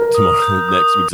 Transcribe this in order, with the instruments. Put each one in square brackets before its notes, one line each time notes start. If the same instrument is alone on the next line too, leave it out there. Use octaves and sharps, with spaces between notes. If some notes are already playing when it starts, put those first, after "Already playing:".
Already playing: [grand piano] A#4
[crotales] D#6
G6
D#6